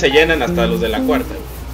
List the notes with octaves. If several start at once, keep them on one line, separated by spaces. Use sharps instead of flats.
G#5
F3
C4